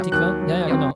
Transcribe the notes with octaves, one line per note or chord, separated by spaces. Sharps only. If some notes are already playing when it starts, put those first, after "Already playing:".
Already playing: F#3
D#2 F#6
F#3
C4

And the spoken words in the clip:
Kritik war? Ja, ja, Ja. genau.